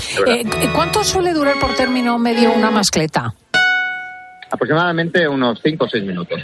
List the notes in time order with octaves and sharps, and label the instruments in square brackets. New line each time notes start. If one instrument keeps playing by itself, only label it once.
[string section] E2 D3 E3 F#4 E5 D#6
C#4 G#4 C#6 C#7
A#3 B3 C#4 G#4 B4
[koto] F#5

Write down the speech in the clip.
Eh, ¿Cuánto suele durar por término medio una mascleta? aproximadamente unos 5 o 6 minutos.